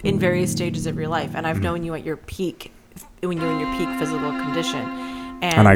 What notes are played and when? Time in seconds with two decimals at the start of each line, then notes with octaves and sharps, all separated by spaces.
0.04 F#2 A#2 D#3 G#3
3.36 C4 F4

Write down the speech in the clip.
in various stages of your life, and Mm-hmm. I've known you at your peak, when you're in your peak physical condition. And, and I